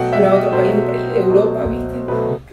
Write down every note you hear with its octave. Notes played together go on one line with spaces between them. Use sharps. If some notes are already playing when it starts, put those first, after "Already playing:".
Already playing: B2 F#3 A3 F#5 G5
E5
D#5
B2 F#3 A3 C5
B2 F#3 A3
B2 F#3 A3 B4